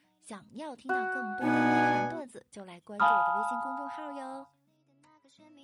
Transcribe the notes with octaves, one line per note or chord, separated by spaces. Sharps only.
F#4
B2 B3 D4 D#4 F#5 G#5
F5 G#5 A5 B5 D#6 F6